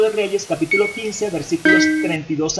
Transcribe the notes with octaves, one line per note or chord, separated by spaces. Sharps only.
C#7
D#4 G6 B6 C#7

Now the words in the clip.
de Reyes, capítulo 15, versículos 32